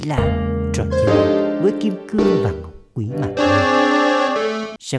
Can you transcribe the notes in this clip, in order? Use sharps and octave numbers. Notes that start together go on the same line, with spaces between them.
E2 C#3 G#3 A#3
C5 C6 G#6
F3 G#3 D4 D#4 G4 A4 C#5
G3 A3 D4 G4 A#4 B4
G2 B2
C4 D4 G#4 C#5 D5
A3